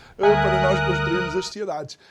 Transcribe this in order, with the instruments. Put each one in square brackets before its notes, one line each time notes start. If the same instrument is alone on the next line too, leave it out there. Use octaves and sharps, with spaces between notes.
[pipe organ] D2 D3 G3 [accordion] A#4 D#6 F#6 [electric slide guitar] E5 G#5